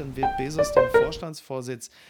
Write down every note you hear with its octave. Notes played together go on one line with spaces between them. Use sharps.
G5
D5
C5
A#4